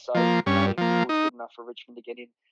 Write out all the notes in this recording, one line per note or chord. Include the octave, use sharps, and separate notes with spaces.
F3 A#3
G2 C#4
F3 A#3
D#4